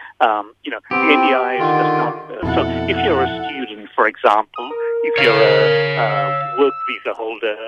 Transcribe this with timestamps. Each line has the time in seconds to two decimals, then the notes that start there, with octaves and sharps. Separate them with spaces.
0.91 B3 C4 G4
1.59 D3 D#3 F4
2.43 F2 B2 E4 A4 F#5
4.56 D#6
4.71 A#4
5.18 C#5 F5
6.10 E6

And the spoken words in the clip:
um, you know, the NDIS does not. Uh, so, if you're a student, for example, if you're a, a work visa holder,